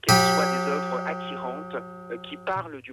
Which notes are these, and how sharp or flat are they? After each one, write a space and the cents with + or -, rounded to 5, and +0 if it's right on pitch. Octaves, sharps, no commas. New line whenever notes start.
F#3 -40 G4 +0 B5 +0